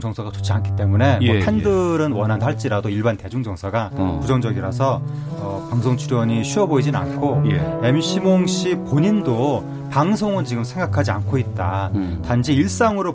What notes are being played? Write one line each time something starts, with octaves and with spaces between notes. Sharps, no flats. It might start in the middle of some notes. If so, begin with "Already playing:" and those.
G2
A2
C#3
B2
D3
E3
D3
C#3
D3
C#3
D3
E3
F#3
E3
E3
C#3
B2
G2
A2
G2
F#2
E2
F#2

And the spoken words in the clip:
정서가 좋지 않기 때문에 뭐 예, 팬들은 원한다 할지라도 일반 대중 정서가 어. 부정적이라서 어, 방송 출연이 쉬워 보이진 않고 예. MC몽 씨 본인도 방송은 지금 생각하지 않고 있다. 음. 단지 일상으로